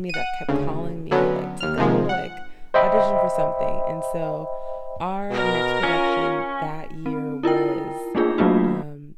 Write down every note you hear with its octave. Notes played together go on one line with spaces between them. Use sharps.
F#5 D#7
D2 C#3
D3 F#3 B3 C#4
D#2 F6
C3 D#3 F3 G#3
F#5
C5 D#5 E5 G5 B5
B2 A#4
C#4 F4
C4
E4 F4 A#4 G5
A3 A#3 D4 D#4 F4 G#4
F#3 A3 A#3 D4 F4 F#4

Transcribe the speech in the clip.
me that kept calling me like to go like audition for something. And so our next production that year was um,